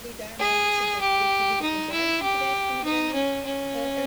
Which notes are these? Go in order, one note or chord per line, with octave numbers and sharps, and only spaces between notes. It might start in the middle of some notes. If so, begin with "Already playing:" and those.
G#4
G4
D#4
E4
G4
D#4
C#4
C#4